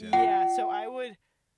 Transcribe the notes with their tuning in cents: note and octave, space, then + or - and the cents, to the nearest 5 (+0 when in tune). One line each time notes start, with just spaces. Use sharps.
F4 +0 F#5 +40